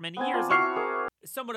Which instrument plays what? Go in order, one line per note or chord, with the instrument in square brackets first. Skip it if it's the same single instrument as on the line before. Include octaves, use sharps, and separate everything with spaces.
[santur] B3 C4 G#5
F4 D5 A5
[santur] E4 F#4 E5 [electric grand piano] C#6 F6 C7
[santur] G#4 A#4 D6